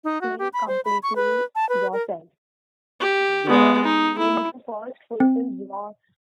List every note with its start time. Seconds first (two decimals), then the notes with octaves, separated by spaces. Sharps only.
0.04 D#4
0.21 F#4
0.39 G4
0.53 B5
0.68 C5
0.85 B5
1.03 C#6
1.16 B4
1.55 A5
1.69 B4
1.93 A#4
3.01 G4
3.49 G#3 B3
3.84 D#4
4.18 E4
5.20 C4